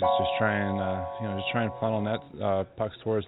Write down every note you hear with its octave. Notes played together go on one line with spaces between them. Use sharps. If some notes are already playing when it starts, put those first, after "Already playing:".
C#5 F5 F#5 A5 B5 C#6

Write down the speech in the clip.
Is just try and uh, you know just try and funnel net uh, pucks towards